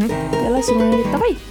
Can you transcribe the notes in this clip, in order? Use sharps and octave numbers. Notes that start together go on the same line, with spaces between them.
E2 C3 D#3 A#4
A#4
A#4
B4
B4
B4
D#3 G3 A#3